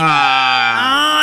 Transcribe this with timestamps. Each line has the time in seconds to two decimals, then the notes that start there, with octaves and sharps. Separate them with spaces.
0.07 G5
0.15 G#5
0.22 G5